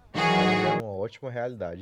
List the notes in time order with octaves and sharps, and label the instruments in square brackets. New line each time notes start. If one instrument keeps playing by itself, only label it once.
[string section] D#3 E3 F#3 F#4 G#4